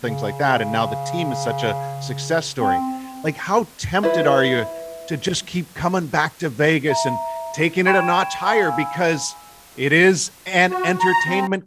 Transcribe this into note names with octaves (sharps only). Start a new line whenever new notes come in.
C#3
C4
E4 B4
E5 A#5
G5 B5 C#6 G#6 D7 E7
F5 G#5 B5 E6
F#4
A#5
C4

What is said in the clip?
things like that. And now the team is such a success story. Like, how tempted are you to just keep coming back to Vegas and taking it a notch higher because it is an entertainment